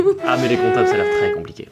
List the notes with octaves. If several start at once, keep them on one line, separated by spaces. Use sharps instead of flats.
E4
F#4
G#4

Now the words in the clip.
Ah, mais les comptables, ça a l'air très compliqué.